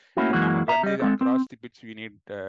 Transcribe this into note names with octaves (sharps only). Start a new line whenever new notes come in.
A3 A#3 C#4 E4 F#4
F#2 E3 G#3 A#3 F#4
E5 A#5
G3 D#5
G#3 C4 A4
C4